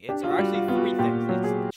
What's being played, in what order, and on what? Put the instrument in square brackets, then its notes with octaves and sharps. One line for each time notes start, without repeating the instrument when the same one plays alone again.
[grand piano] D4 [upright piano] G4
[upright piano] F4
F#4
[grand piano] G3
[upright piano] F4
[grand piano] B3 [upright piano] F4
[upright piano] F#4
[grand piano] A#2 [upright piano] G4
[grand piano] F#3
[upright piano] G#4